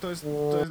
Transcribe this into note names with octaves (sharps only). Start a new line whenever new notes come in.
D3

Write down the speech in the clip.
to, jest, to jest